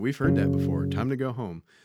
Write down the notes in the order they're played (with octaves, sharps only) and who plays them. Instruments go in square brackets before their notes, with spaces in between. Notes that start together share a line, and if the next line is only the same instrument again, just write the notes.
[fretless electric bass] F#2 C#3